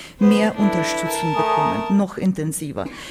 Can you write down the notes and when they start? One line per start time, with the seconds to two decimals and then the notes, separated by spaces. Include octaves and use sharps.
0.20 B3 C5
0.55 D4 E4 A4 B4
1.05 A#4 A5
1.34 A3 G#5 A#5 D#6